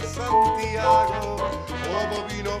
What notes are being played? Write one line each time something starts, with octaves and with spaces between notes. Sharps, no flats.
A4 E5 A5 C6
C5 A5 C6
G4 D5 C6
G4 E5 C6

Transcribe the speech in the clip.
Santiago, como vino